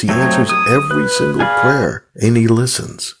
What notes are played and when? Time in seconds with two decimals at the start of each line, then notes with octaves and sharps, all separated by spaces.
0.09 F#3 A3 C4 D#4 C#5
0.49 D#6
0.91 B4
1.40 G#4 D5 F5 B5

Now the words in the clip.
He answers every single prayer and he listens.